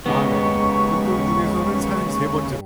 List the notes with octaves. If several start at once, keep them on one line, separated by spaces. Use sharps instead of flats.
D#2 C#3 G#3 B3 D#4 G4 B4 C#6